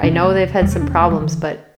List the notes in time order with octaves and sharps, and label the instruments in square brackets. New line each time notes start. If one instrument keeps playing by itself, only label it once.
[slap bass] E2 C3 D4
C4
A3
E2 C3 G3
A3
D4
C4
A3
G3
D3 E3